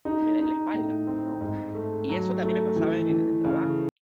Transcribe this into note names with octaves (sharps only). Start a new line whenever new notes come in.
D#4
D#4
A2
C4
G#2
A3
F#3
A3
E3
E3
C#3